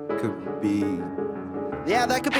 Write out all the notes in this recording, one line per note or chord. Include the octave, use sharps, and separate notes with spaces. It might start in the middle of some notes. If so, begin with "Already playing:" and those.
Already playing: D3
G#3 C#4 E4
F#2
D3 G#3
F#2
D3 G#3
F#2
D3 G#3
F#2
D3 G#3
D2
C#3 E3 B3 E4
D2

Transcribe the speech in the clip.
could be Yeah, that could be.